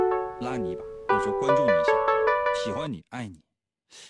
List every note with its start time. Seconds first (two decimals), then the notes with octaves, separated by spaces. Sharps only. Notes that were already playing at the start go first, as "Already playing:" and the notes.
Already playing: F#4 A4
0.11 A4 C#5
1.09 G4 B4
1.49 B4 D5
1.68 B4 D5
1.88 A4 C#5
2.08 A4 C#5
2.27 B4 D5
2.46 B4 D5